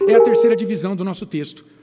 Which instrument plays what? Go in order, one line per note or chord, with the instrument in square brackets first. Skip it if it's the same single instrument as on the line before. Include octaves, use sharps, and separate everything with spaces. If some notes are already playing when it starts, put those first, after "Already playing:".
[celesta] G4
G#4
A#4
G#5
A#4